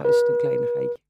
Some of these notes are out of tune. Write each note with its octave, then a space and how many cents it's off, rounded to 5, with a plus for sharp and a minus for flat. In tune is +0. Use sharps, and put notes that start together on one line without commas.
B4 -45